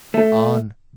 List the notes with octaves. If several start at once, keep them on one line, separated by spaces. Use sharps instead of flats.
A3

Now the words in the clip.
aan